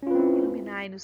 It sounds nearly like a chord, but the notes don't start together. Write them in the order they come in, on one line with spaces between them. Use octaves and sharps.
C#4 F4 B4 C4 E4